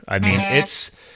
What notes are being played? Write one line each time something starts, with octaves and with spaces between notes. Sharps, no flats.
G#3
B2
G3